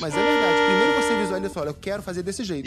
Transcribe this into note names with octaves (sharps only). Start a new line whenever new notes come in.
D4 A#4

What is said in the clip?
Mas é verdade. Primeiro você visualiza e fala, eu quero fazer desse jeito.